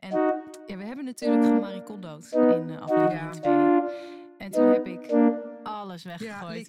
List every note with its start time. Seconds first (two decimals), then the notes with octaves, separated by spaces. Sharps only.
0.13 D#4 F#4
1.24 A#3 D4
2.35 B3 D#4
2.90 D#4 F#4
3.45 D4 F4
4.55 B3 D#4
5.11 A#3 D4